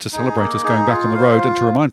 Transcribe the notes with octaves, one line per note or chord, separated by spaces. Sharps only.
D#4 G#4
A#3
D#4 G#4
F4
C5 F5
F4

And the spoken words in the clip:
to celebrate us going back on the road and to remind